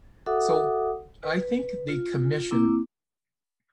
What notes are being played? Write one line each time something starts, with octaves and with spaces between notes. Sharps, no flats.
F#4 A4 E5 F#5 D6 D#6
B4
F4
A#3 C4 E4 D6